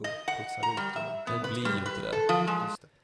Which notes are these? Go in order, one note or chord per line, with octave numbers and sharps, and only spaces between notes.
D#5
F#5
A#5
G3
E5
B3
B4
G3
B4
A4
F3
G#3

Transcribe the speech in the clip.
och putsa rutorna. Det De blir ju inte det. Just